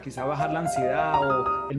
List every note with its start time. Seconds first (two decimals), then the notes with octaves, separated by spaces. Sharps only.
0.17 G5
0.39 F5
0.50 D#5
0.66 F5
0.76 F5
0.82 D#5
0.98 F5
1.14 A#5
1.22 F6
1.30 D#6
1.46 D#6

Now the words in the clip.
quizá bajar la ansiedad o el